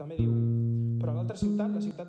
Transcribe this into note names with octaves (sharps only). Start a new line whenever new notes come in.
A#2
G#3